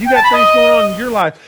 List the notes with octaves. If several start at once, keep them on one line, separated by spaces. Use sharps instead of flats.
G5
A5
B5
D#5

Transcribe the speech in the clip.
You got things going on in your life.